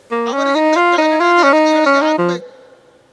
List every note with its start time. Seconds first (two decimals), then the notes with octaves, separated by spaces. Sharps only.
0.11 A#3
0.33 C#4
0.55 D#4
0.76 F4
0.98 D#4
1.20 F4
1.43 C#4
1.53 D#4
1.86 C#4
2.02 D#4
2.18 F3